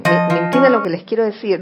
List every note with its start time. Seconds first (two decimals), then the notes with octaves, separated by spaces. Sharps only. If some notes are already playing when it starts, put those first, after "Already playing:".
0.05 F3 D#5
0.30 F3
0.53 C#4